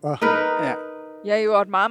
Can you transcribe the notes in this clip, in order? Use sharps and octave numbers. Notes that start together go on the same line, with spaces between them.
D#4 A#4 B4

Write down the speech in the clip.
Og, Ja, Jeg er jo et meget,